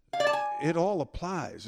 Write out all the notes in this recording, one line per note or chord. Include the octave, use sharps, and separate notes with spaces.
F5
D5
A5
G#5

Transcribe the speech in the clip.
it all applies.